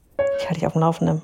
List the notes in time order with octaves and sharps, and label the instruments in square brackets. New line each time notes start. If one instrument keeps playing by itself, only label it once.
[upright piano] C#5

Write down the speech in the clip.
Ich halte dich auf dem Laufenden.